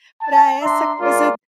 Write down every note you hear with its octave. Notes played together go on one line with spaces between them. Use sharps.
A5
D4 E5 A#5 C6
G#3 F4 A#4 D5